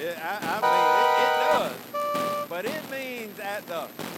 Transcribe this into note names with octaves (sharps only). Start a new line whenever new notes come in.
A#4 B4 D#5 F#5 G5 B5
D5